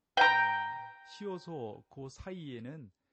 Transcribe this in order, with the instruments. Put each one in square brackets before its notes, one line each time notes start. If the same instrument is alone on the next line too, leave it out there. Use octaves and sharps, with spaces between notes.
[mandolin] G5 A#5